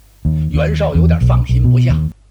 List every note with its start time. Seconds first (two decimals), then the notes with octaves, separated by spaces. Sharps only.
0.25 D#2
0.54 D#2
0.95 E2
1.21 B1
1.49 B1
1.64 B2
1.89 D#2